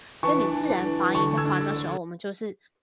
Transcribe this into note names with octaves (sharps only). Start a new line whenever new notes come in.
E3 A5 C#6
D4
E3
D4
E3
E3
D3 A5 C#6
A3
E6 G#6
D4
D3
D3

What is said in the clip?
所以你自然发音的话，那时候我们就是，